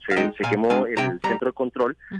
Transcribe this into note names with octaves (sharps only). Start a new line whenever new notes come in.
F5
G#3 D#4 D#5 G5
A#2 F5 G#5
G#3 D4 F5 G#5
C3 G5 A#5
G3 A#5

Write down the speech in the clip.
se, se, quemó el centro de control